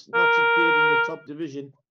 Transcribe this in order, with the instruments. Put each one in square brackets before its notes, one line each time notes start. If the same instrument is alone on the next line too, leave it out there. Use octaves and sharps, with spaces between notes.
[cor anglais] A#4